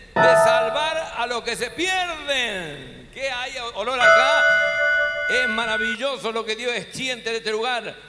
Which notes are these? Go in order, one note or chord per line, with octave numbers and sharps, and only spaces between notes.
E5 F#5 A5 A#5 D#6 E6
D5 E5 D#6 F#6 C7 F#7